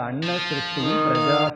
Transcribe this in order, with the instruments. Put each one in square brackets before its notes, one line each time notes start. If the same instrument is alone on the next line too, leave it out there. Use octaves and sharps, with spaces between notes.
[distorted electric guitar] F3
[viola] D#3
[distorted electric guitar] F5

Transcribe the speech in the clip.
அன்ன சிருஷ்டியும் பிரஜா